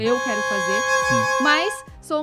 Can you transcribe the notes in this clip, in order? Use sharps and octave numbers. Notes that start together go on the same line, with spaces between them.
C5 G#5 C#6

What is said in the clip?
eu quero fazer. Sim, Mas sou